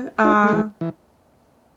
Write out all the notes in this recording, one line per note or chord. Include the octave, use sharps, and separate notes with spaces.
D4 F4
A3
E3 G#3
E3